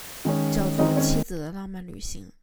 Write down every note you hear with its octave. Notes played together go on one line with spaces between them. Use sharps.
D#3 G#3 C#4
D#3 G#3 C4 D#4 D#5
C#4 C#5